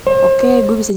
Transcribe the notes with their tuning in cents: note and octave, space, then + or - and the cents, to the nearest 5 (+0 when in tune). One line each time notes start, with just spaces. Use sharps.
C5 +40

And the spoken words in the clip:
oke okay, gue bisa